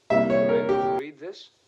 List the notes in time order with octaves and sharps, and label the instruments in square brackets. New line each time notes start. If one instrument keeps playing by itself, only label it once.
[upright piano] C3 G3 A#3 E4 [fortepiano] E5
[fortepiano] C#5
A#4
G4